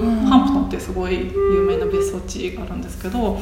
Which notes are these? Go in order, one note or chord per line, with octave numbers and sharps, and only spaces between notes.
C4
C#4
G4
A#4
G#4
G4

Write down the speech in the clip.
ハンプトンってすごい有名な別荘地があるんですけど、